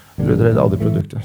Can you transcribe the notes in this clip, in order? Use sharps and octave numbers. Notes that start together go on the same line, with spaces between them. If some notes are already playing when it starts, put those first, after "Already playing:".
A1 G2 D3
B1 A2 E3 A3
A2 E3 A3